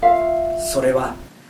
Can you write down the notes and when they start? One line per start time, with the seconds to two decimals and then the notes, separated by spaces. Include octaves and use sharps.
0.02 F4 E5 F5